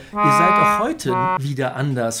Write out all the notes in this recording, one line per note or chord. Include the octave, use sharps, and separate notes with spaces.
G#3
F#3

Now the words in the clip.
Ihr seid auch heute wieder anders.